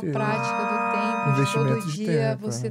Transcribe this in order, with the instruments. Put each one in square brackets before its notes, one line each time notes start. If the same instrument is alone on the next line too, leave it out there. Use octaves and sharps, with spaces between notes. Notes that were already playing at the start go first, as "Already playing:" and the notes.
[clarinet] G3 [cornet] A#3 [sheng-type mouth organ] D#6